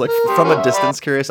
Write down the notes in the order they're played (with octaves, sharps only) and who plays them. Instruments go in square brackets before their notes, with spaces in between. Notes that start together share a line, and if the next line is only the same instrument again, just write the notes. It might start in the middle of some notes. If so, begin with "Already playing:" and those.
[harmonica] A#4
G4 C6 D#6
C#4 F#4 A#4
E5
D5 G5 B5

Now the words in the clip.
Like from a distance, curious.